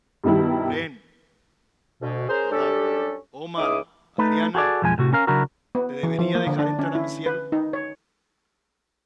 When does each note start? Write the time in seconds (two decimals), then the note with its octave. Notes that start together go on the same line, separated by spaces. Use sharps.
0.24 G2 B2 D#3 G3 E4
2.02 D2 B2
2.29 C#4 G#4 A#4 C5
2.51 F#2 G3 C#4 D4 G4 A4
3.58 C#2 D#4 E4 G#4 D6 D#6
4.18 A3 D#4 B4
4.55 F#4 G#4 A4 D5
4.82 B1 F2 F3 G#3 F#5 G#5
4.98 A2 C3 F#4
5.13 C#4 A#4 F5
5.27 C#3 F#3 D4 E4 F#4 A#4
5.75 B3
6.03 E3
6.19 F3
6.35 A#3
6.47 D3
6.59 D4
6.79 C#4
6.95 E4
7.26 B4
7.52 D#4
7.73 C#5